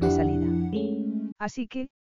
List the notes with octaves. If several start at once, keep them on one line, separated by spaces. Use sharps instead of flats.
F2 F3 D4 E4 G4 F#5
G#3 A3 C#4